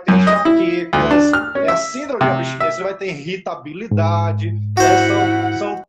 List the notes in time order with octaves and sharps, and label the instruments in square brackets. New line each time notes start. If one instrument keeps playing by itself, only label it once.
[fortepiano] F#2
D#5
E4
D2
D4
F6
C#4
E5
C3
E5
[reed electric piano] G#2
[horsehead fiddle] E4 F#5 [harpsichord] F#4 C5